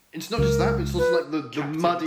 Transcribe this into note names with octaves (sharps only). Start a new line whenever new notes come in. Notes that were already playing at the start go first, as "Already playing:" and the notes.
C#2 A#4
B4